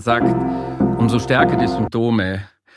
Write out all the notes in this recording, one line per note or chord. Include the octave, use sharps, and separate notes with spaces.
F4
C2 C3 F3 E4
C2 C3 F3
C2 C3 F3 F4
E4
F4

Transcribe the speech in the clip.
sagt, umso stärker die Symptome,